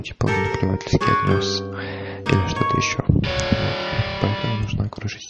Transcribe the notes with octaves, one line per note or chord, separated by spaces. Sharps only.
G4 A4 A#4
A#4
C#4 F#4 G#4 D5
G2 G5
A#3 D#4
C#5
G3 C#5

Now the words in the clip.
типа, он наплевательски отнес или что-то еще. Вот. Поэтому нужно окружить